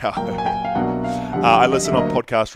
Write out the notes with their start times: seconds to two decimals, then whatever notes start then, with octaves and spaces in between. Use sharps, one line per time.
0.17 A#2 F#3 A#3 G5
0.38 G#5
0.46 G5
0.65 F5
0.75 C2 B2 F#3 A#3 D4 F#5
1.04 F5
1.33 F2 D3 G3 F#5
1.52 F#5
1.72 D#5
1.85 E5
1.91 D2 D3 F#3 A#3
1.97 D#5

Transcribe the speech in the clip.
out. Uh, I listen on Podcast